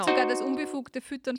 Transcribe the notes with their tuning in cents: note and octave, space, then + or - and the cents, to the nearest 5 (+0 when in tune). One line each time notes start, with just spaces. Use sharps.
D#4 -25 F#4 +0 C5 +0